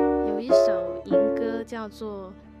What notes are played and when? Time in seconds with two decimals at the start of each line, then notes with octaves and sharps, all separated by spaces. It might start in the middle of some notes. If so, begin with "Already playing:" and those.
Already playing: D4 F#4 A#4
0.49 F4 G#4 C#5 E5
1.10 C#4 F4 A4 C#5